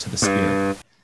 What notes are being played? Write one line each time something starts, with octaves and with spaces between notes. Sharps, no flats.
G2